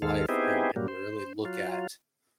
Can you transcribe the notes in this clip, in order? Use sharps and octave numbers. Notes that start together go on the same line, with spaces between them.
D#2 D#3 G#3 A4 F5
B3 C4 D#4 E4 G4 G#4
G2 A#2 F#3 G3 A#3
C5
F#3 F4